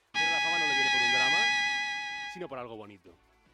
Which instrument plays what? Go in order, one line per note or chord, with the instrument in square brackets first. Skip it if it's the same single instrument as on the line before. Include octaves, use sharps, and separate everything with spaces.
[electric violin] G#5 B6